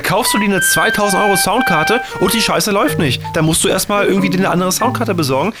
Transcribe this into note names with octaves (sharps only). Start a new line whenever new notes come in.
B5
G6
G5
G5
A#4
G2 D#3 A#4 A6
A5
B3 A#4
D3 C#4 D4 C#5
A2 A3 G5 A6